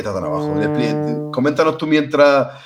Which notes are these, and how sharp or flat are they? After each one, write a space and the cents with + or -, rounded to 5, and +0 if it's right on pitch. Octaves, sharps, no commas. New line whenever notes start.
D3 +35